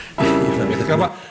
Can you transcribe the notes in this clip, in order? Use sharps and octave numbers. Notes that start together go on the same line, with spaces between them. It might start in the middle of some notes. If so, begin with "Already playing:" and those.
F2 C#3 G3 A#3 E4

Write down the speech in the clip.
Y una Mezclaba me...